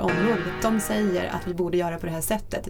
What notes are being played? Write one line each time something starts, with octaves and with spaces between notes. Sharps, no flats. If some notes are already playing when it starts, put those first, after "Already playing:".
B2 D#3 G#3 G#6 D7 E7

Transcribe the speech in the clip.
området. De säger att vi borde göra på det här sättet.